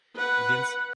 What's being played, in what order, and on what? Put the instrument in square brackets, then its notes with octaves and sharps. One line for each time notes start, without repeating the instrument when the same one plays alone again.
[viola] B4 F#5